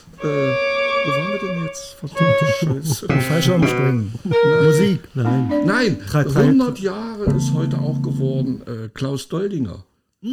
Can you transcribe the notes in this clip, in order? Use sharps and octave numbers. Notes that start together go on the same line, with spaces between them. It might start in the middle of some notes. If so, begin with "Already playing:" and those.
C#5 D6
C#5
C3
B2
A#4
A3 C4 D#4
D4 D5
C#3 E3 A3 B3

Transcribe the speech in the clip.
äh, wo waren wir denn jetzt? Verdammte Scheiße. Fallschirmspringen. Musik. Nein. Nein, Drei- drei- 100 Jahre ist heute auch geworden äh, Klaus Doldinger.